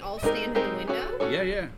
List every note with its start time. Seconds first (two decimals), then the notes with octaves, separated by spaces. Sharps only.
0.23 G#3 C4 D#4 G4 A#4
0.55 G#3 C4 D#4 G4 A#4
0.88 C#4 F#4 A4 C#5
1.20 C#4 F#4 A4 C#5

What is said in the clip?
all stand in the window, Yeah, yeah.